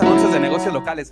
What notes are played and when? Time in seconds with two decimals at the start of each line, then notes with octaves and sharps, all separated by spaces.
0.02 F#3 E4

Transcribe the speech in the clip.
anuncios de negocios locales.